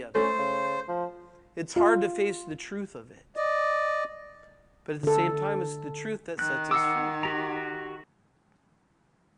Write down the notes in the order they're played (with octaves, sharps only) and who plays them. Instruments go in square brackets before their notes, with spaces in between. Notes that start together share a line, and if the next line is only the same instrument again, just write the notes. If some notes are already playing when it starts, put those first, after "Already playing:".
[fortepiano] A3 [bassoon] C#4 [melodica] C5
[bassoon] C#3
F3
[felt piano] F4
[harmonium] D5 D#5
[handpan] D3 A4
[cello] D#3 [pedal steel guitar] F#6
[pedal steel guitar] F#5 D6 [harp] E6 C7
[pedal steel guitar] F#4 G4 A#5